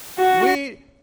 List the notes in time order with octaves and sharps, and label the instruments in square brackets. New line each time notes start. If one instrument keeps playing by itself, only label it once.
[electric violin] F#4